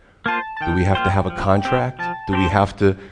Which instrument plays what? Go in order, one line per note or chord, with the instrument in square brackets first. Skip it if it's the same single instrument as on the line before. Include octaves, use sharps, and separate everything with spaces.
[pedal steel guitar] A#3 F4 C5 [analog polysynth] A5
[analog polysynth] A5
[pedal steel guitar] D#3 [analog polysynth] G5
[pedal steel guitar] A#3 F4 C5
F3
C4 G4 C5
[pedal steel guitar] F3 [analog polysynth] A5
[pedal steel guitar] C4 G4 C5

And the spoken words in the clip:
Do we have to have a contract? Do we have to